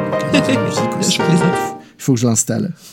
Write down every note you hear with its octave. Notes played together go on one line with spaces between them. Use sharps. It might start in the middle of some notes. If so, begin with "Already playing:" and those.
Already playing: G2 D#3 G3 A#3 C5 D#5
C5 D#5
G2 D#3 G3 A#3 C5 D#5
A#4 D5
A#2 G#3 G#4 C5
A#2 G#3 G4 A#4
G4 A#4
G4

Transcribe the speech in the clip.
Donc Amazon Music aussi. Je plaisante. Il faut- il faut que je l'installe.